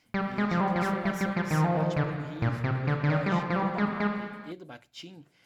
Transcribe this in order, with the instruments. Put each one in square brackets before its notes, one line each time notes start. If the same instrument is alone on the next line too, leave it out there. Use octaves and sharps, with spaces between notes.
[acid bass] G3
G#3
F3
G3
F3
G3
G3
G3
F3
D#3
F3
D#3
D3
A#2
C3
D3
D3
D#3
G3
F3
F3
G3
G#3
G#3